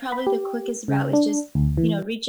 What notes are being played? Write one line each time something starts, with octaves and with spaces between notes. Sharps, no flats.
B5
G4
C#3
D4
D2
E3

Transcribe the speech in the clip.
probably the quickest route is just you know, reach